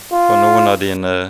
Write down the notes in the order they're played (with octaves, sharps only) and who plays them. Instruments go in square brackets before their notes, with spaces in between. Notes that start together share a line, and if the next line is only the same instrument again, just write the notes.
[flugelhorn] F4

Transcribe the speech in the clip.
for noen av dine